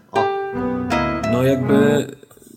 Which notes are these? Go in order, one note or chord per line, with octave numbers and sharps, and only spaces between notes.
G4
B1 F#2 B3
D2 A2 A#3 E4 D#5
F#2 E5
A#2 G#3 A#3